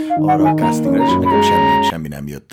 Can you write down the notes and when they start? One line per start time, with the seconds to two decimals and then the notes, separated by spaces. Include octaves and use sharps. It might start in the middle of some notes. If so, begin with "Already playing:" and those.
Already playing: D#4
0.10 F5
0.16 D#3
0.28 F#5
0.39 D#3
0.45 G#5
0.61 A#3 A#5
0.85 C#4
0.99 A#5
1.08 F#2 B5
1.25 B5
1.31 G#3 A#5
1.55 C#4